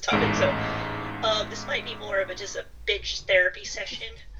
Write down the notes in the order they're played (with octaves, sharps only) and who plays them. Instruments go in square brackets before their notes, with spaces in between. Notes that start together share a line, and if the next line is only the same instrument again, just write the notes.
[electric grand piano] A1 E2 G#2 A3 D7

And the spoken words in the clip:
topic. So uh, this might be more of a just a bitch therapy session